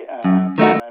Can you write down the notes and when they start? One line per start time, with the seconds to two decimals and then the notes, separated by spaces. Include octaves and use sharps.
0.25 F#2
0.58 D#3 A3 D#4 F#4